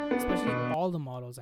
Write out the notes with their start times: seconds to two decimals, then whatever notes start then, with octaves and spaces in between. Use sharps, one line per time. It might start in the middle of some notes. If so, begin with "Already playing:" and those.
Already playing: D4
0.11 B3
0.29 D4
0.47 B2